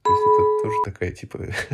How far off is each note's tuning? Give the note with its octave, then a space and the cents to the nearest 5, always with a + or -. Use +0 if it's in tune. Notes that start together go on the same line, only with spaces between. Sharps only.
G#4 +40 B5 +0